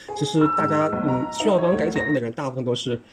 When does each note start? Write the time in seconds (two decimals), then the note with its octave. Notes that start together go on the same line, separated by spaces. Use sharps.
0.08 G#4
0.41 E6
0.58 G#2
0.92 B1
1.08 A#5
1.40 D#4
1.58 C#5
1.72 D2
1.96 A#6